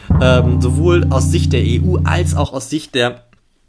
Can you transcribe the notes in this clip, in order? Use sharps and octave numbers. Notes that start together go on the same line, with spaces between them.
F2 D3 F3
C4